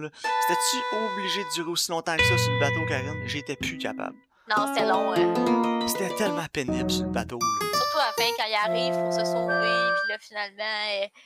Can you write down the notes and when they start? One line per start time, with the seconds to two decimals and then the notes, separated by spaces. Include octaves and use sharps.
0.24 B4 A5
2.19 F#2 A#2 B4
3.60 C4 D#4
4.57 C#4
4.79 A3
4.94 D#5
5.16 F3
5.35 B3
5.46 A#3
5.64 D#5
5.81 B5
5.95 B4
6.10 D5
6.26 D4
6.68 E1 F#3 D#4
7.41 D6
7.61 G#4
7.73 D5
8.18 A#4
8.64 F3 E5
9.48 D5 G6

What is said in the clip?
Là. C'était-tu obligé de durer aussi longtemps que ça sur le bateau, Karine? J'étais plus capable. Non, c'était long. hein. C'était tellement pénible sur le bateau, là. Surtout à la fin, quand il arrive pour se sauver, puis là, finalement, euh,